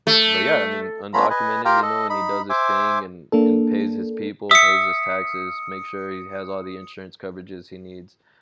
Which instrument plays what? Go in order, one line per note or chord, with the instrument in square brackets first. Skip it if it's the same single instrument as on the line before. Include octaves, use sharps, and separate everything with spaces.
[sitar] A3
[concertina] A3 B3 C#4 F4 A#5 B5
B4 D#5 G#5
F4 G4 A#4 F5 G5 A#5
A4 D#5
D#4 B5
C5 E5 G#5 D6
[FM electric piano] A#3 D4 A4
[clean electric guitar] E5 [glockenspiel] D#6 C#7